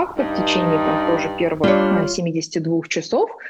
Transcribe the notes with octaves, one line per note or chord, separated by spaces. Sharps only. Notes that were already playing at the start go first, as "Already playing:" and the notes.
G2 D#4
G3 D4 F4 C#5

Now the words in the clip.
акта в течение там, тоже первых 72 а, часов